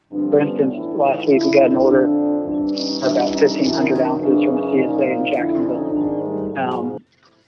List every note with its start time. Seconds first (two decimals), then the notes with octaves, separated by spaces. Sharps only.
0.11 G2 D3 F3 C4 D4
0.40 B3 C#4
0.69 A2 E3 D4 E4
0.99 D#4 F4
1.27 F2 D3 F3 D4 E4
1.85 F2 D3 F3 C4 D4
2.43 G2 E3 C4 D4
2.72 C#4 D#4
3.01 G2 E3 D4 E4
3.30 C#4 D#4
3.59 F#2 D#3 D4 E4
3.88 C#4 D#4
4.17 F#2 C#3 E3 C4 D4
4.47 C#4 D#4
4.75 A#2 F3 C#4 D#4
5.04 D#4 F4
5.33 F2 D3 F3 D4 E4
5.62 C#4 D#4
5.91 G#2 D#3 C4 D4
6.20 G3 A3
6.49 G#2 F3 F#3 G#3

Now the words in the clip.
For instance, last week we got an order for about 1,500 ounces from the CSA in Jacksonville. Um,